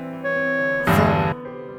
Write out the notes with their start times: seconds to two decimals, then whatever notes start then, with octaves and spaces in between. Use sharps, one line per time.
0.24 C#5
0.87 E2 G2 D3